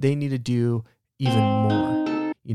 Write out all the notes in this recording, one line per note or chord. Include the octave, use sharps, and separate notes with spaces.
C4
D#4
A4